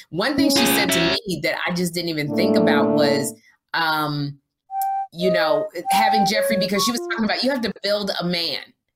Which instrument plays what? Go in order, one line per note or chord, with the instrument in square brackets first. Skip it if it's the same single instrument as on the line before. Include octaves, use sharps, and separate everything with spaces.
[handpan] C#4
[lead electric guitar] F4 G#4
F#4 E5
[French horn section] A2 A3 A#3 D4
[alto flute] G5
D#5
G5
C#5
C#6
F4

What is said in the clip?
One thing she yeah. said to me that I just didn't even think about was, um, you know, having Jeffrey because she was talking about you have to build a man,